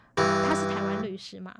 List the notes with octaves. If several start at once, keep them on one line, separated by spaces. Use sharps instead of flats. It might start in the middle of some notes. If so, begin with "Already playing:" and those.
G2 E3